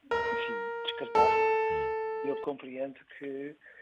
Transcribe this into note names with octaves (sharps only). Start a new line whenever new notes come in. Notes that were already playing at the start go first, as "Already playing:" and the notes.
A#4
A4